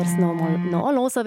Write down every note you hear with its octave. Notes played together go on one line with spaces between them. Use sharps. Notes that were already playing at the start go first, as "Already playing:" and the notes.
Already playing: F3
F3